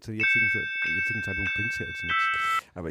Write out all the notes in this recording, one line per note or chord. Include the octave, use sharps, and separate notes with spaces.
G6 C#7 E7
G6 C#7 E7
G6 C#7 E7
E6 G6 B6 E7 G7